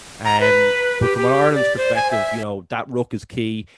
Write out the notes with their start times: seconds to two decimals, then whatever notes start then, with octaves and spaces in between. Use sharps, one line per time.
0.25 A#5
0.41 B4
1.01 G4
1.17 G4
1.55 D5
1.77 C5
1.96 G#5
2.11 E5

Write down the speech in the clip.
Um, but from an Ireland's perspective, you know that ruck is key.